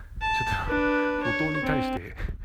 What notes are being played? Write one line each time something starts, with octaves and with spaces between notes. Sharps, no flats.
A5
D4 B4
C#5
C4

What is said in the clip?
ちょっと後藤に対して